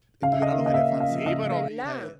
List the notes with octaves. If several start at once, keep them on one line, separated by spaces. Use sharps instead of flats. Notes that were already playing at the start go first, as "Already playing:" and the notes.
C#3 F5
E5
C#3 D#5
A#3 E5
D#5
C#3 E5
C#3
F5
F3
C#3 D#5
C#3